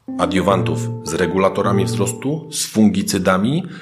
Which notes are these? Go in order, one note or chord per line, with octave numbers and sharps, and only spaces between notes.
C4
D4
C5
A#2 A4
A4
A#2 A4
G4
A4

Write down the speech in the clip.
adiuwantów z regulatorami wzrostu, z fungicydami,